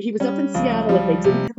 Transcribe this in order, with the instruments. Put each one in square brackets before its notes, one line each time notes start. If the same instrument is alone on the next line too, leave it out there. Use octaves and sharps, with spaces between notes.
[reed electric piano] G3 [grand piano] C#4
[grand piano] C#2 [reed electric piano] F3
[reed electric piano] F3 [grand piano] G3
[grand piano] C3